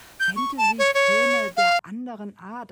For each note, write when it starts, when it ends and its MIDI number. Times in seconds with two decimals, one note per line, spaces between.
0.20 0.30 91
0.36 0.51 85
0.57 0.71 81
0.78 0.93 73
0.94 1.46 73
1.57 1.77 77